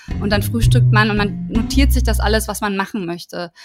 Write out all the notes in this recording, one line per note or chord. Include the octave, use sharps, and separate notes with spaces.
F#1 F2
G#2
B2
F3
B3 C4
B1